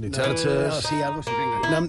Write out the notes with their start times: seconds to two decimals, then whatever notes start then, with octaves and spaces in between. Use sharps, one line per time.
0.24 E3
0.85 D#4
1.27 A#3
1.63 E4